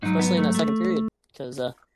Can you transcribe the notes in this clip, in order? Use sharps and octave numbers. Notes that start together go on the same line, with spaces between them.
G#2 F#3 D#4
B3
A3
A3